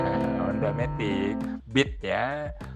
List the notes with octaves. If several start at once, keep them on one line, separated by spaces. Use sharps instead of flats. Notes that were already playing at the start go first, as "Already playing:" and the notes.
Already playing: C3 E3
A3 C4
D3
A3 C4